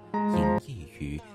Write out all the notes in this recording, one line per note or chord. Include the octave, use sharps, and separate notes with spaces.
G#3 A#5
F3
A#5